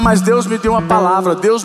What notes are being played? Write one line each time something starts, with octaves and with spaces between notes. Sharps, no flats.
F#3
F#3
E3
F#3